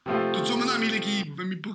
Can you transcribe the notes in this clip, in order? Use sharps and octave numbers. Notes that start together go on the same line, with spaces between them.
C3 F3 A3 C4 F4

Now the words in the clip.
Estou só a mandar a milha aqui para mim.